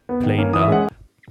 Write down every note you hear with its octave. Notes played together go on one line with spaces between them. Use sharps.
B3
D#3
A#3 C#4
E3 D#6
E5
G#3 C#4 F#5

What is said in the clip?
Plane da.